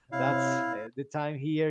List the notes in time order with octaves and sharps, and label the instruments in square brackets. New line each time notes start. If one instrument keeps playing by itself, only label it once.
[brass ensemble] C3 C#5 [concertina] E4 F5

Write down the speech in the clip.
that's uh, the time here.